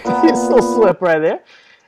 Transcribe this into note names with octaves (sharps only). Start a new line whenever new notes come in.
A#2 B3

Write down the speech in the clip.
he's still slip right there.